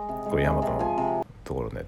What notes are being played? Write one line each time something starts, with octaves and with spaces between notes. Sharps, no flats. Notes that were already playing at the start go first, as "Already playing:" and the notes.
Already playing: G#3 D#5
C3
G#3
C3
C3
F3 G#5
C3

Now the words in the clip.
これ大和のところね。